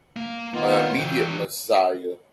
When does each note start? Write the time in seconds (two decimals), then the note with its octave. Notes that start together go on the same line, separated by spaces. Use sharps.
0.16 A#3
0.54 D#3 A#3 B3 F4
0.70 C5 C#5
0.98 E3 F#4 G5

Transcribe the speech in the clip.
an immediate Messiah